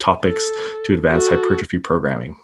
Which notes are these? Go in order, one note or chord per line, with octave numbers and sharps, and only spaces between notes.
A4
F#4 A4